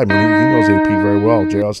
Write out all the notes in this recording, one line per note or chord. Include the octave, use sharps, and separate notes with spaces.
D#4